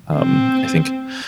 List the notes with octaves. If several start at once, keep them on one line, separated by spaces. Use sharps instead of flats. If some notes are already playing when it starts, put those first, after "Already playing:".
C4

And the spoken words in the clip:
Um, I think,